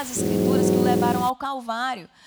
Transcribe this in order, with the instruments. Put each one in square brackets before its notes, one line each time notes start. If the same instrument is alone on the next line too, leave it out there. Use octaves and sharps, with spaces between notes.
[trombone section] E2 G#2 F#3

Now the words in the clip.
as Escrituras que o levaram ao Calvário.